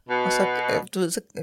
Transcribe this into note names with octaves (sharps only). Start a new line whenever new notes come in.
B2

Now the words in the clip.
og så, øh, du ved, så